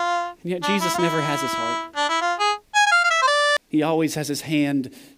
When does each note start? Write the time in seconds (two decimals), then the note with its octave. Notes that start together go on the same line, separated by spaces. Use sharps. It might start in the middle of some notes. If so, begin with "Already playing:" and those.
Already playing: F4
0.63 D4
0.81 E4
0.94 F4
0.98 E4
1.96 D4
2.09 E4
2.21 F4
2.39 G#4
2.75 G#5
2.86 G#5
2.92 F5
3.04 F5
3.11 E5
3.22 C5
3.27 D5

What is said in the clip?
and yet Jesus never has his heart. He always has his hand